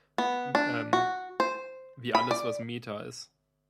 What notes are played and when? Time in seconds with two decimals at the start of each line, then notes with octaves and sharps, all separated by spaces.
0.18 B3
0.55 D4
0.93 F#4
1.40 C5
2.15 B5
2.31 D5